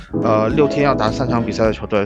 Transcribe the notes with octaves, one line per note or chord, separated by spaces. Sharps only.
A1 G#2 E3 B3 G#4
G#2 E3 G#3 C#4
E5
C#5
D5
A1 A2 G#3 B3 E5
F#2 E3 B3 D5